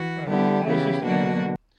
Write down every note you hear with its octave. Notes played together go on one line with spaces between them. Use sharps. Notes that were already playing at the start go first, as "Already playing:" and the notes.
Already playing: E3 F#4
D3 G3 B3 E4 G4
C#3 E3 B3 E4 G4
B2 D3 F#3 A#3 D4 F#4